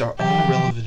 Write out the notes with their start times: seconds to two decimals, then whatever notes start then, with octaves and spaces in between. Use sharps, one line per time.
0.20 E3 F#3 G4
0.38 D#3 F3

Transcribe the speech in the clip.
are all relevant